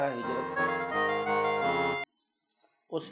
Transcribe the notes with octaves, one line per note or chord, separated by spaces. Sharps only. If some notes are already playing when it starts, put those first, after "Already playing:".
Already playing: C5
F2 D#3
F2 D#3 C#5
F5
F5
G#2 D#3 D#5
F5
G#2 D#3 F#5
F5
F2 C#3 F5